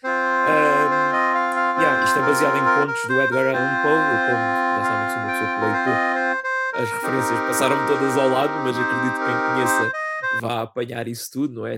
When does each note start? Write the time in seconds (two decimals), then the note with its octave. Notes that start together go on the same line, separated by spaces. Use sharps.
0.04 C4 F4 C5
0.91 C5
1.13 D#5
1.35 F5
1.56 F5
1.78 C5
2.22 A#4
2.66 A#4
2.87 A#4
3.09 C5
3.31 A#4
3.53 C4 F4 C5
4.84 F5
5.28 G5
5.61 A#4
5.73 C5
5.86 D#5
6.15 C5
6.44 C5
6.73 A#4
7.02 C4 D#4 G4
8.77 C5
9.21 A#4
9.65 C5
9.93 D#5
10.22 C5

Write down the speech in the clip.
Um, yeah, isto é baseado em contos do Edgar Allan Poe. Eu, como já sabem que sou uma pessoa que leio pouco, as referências passaram todas ao lado, mas acredito que quem conheça vá apanhar isso tudo, não é?